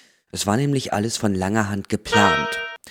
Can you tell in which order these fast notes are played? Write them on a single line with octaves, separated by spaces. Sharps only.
A#4 D#4 E5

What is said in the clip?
Es war nämlich alles von langer Hand geplant.